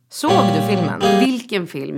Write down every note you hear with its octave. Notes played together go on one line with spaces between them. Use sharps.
A#2 G3 C#4 G4
G3 A#3 D#4 G#4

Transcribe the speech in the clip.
Såg du filmen? Vilken film?